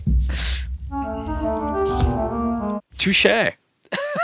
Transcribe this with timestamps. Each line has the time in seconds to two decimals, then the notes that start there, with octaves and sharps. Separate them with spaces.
0.91 C#4
1.03 A3
1.27 D#4
1.42 A3
1.59 D4
1.73 G4
1.89 B3
2.04 A#2
2.16 A3
2.29 A#3
2.60 G#3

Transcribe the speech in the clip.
touche.